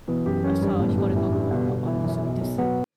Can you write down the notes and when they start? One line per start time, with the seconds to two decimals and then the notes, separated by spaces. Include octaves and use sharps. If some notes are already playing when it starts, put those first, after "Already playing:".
0.08 B2 E3
0.26 F#2 G4
0.44 F#2 C#4
0.62 G2 G3
0.79 G1 A2
0.98 G3
1.16 E3
1.33 G2
1.51 G1 B2
1.70 G1
1.86 E3
2.04 F#2
2.23 B1
2.41 B1
2.58 F#3 B3